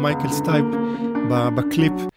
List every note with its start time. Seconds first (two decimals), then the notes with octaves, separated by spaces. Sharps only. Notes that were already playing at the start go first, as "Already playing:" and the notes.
Already playing: B3
0.09 C#2
0.31 D3
0.52 A#3
0.73 A#3
0.94 A#3
1.15 D4
1.36 D4
1.58 D4
1.79 F#3